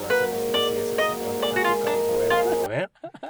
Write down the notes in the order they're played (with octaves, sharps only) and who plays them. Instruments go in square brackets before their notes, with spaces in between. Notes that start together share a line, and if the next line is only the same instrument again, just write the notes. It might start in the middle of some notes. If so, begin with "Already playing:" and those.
Already playing: [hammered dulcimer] F#3
[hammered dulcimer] A#3 [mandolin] B4
[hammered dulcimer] G#2
[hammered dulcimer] G#2 [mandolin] D5
[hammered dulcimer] F#3
[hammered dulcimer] A#3 [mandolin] D#5
[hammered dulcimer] G#2
[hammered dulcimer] G#4 [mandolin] D5
[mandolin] F#4
[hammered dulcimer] A#3 [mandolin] F4
[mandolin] D4 [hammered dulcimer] D#4
[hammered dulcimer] F3
[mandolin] F4 [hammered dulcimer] G#4